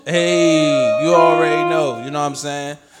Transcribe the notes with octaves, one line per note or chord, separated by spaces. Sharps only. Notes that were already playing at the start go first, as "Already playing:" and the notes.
D#5
F4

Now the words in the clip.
Hey, you already know. You know what I'm saying?